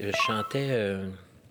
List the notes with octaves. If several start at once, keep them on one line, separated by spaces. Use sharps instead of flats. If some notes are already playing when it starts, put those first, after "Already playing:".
E5
C#6
C6
E6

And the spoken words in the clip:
Je chantais...